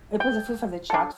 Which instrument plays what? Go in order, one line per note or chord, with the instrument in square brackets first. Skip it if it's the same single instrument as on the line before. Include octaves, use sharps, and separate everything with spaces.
[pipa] G5
D4 A4